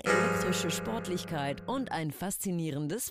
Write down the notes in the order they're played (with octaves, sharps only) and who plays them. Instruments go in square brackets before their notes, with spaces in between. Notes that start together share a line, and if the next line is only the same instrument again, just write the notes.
[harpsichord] G2 F3 G3 G#3 D#4